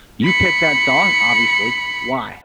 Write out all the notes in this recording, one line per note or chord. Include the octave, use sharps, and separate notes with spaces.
B5 C#7